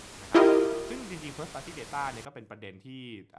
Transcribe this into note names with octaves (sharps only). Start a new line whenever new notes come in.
E4 F4 G4 A#4 D#5 F5